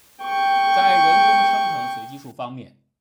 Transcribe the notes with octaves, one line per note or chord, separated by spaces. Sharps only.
G5 C#6